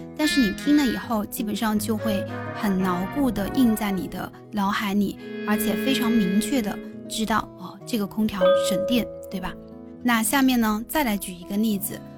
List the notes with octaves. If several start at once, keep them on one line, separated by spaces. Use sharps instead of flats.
F4
G#3
G#2
C#5
A#3 B3 D#4 F4
B2 F3 D#4 A#4 D5 F5
G#2 F#4
A3 G#4
C#5 D#6